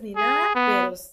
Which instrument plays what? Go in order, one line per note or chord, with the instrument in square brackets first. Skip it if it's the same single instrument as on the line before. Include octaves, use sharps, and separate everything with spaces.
[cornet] G#4
B3